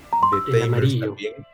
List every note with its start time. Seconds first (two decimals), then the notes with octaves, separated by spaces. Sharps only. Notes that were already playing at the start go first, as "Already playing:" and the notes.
0.13 A#5
0.23 C6
0.33 E6